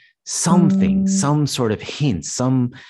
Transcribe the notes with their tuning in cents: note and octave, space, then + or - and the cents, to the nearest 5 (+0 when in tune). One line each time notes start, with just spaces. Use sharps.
G3 -30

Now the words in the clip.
something, some sort of hint, some